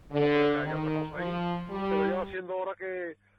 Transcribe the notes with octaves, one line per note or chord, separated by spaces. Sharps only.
D3
D#3
F3
G3